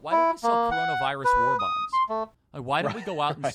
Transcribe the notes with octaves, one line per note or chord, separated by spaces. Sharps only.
E4
A#3
F#5
B4
D#6
C6
A3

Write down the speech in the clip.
Why didn't we sell coronavirus war bonds? Like, why didn't right, we go out and right.